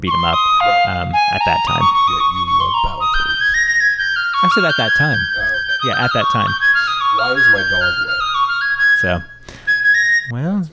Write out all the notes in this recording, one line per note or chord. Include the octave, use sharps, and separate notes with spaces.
C#6
C6
D#6
F5
G#5
A#5
D#6
C#6
C#6
D#6
C#6
C#6
C#6
C6
A#5
D#6
G6
G6
G#6
A#6
A#6
G#6
G6
F6
C#6
F6
G6
G#6
G6
G#6
G6
G6
D#6
G6
F6
D#6
C#6
G6
G#6
F6
D#6
C#6
F6
G#6
G#6
G6
F6
F6
D#6
C#6
F6
G#6
G#6
G#6
G#6
A#6